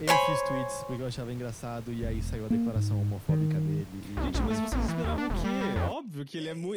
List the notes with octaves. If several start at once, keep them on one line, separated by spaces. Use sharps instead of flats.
C5 C#5 G#5 B5
E1
A#3
G#2
D#3
C2
A#1
A3
A1
E3
D#2
D4
E1
G3
G3
F2